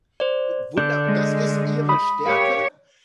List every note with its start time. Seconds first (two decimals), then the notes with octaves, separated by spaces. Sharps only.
0.20 C5 D5
0.78 D3 D4 G6
1.06 G#3
1.89 B5 D#6
2.26 G4 A#4 C#5 F5